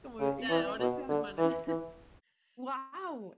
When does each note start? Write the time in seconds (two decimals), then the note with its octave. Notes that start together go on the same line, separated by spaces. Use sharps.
0.20 C#3
0.50 E3
0.79 B2
1.09 D3
1.38 E3
1.68 E3